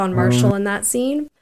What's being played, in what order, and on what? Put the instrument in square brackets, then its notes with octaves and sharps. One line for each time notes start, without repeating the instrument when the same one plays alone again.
[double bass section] B2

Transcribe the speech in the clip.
on Marshall in that scene.